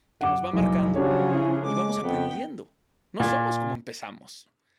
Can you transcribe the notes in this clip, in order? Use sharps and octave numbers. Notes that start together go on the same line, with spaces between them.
F#2 F#5 D6
F#1 B1 G3 G#3
C#3 F3 F#3 D4 G4 G#4 C#5
E4
G#3 D6
F2 B3 G5
A#2